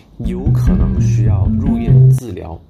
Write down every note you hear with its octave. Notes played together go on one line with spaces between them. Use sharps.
F#3
B2
F#3
G3
A#2
F#2
A3
A#3
C3